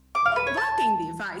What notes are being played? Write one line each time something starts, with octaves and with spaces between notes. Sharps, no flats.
D6
F5
B4
C#5
A5